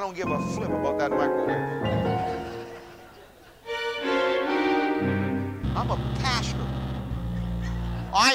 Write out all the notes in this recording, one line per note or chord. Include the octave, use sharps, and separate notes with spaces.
F1 C2 F3 C6 D#7
D#4 G#4 B4 D#5
C#4 D#4 F#4 G#4 A4 C5
C#3 A#4 G#5 A6
D#1 A1 C5 B6 F7
F4 A#4 F#5
A#4 D5 F#6
C#4 F4 F#4 A4 C5 C#5
D4 D#4 F#4 G4 A#4
G2 C3 G3
C2 A#2
A#1